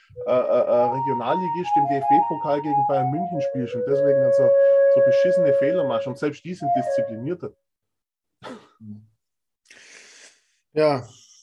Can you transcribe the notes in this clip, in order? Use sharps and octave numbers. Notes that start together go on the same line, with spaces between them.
B4
D#5
D#5
G#5
A#5
A#5
G#5
F5
G#5
A#5
A#5
G#5
F#5
F5
C#5
A#4
B4
C#5
F5
D#5
C#5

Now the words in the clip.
äh, äh, äh Regionalligist im DFB-Pokal gegen Bayern München spielst und deswegen dann so, so beschissene Fehler machst. Und selbst die sind disziplinierter. Ja,